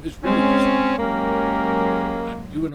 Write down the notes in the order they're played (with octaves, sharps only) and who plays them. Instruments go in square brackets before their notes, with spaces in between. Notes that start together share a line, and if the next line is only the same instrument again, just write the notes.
[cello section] G#3 [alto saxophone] C4 [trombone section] C#4
[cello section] F#3 G#3 [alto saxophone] A#3 [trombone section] C#4 G4 A#4